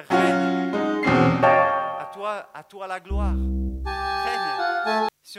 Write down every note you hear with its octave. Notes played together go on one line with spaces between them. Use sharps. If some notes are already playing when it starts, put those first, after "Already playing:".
F#3 C#4 F4 F#4
G#3 D#4
E2 B2 C4 C#4 C7
C#5 D#5 F5 G5 A5
C2
G4 G#5 A5
F4 F#5
A3 G#5 A5